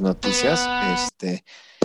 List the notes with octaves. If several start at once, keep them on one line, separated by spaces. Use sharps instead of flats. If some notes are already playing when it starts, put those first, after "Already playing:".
B3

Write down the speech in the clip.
noticias. Este,